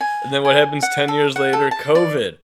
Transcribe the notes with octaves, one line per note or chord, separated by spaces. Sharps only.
G#5
G#5
F#5
A4
F#5
A4
A5
D5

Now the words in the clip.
And then what happens ten years later? COVID.